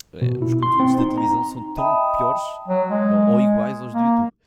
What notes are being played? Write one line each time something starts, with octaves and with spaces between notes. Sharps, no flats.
B2
E4
C6
C4
D#4
A#5
D#5 E5 G5 A5 B5 D#6
F#3
G#3
A#3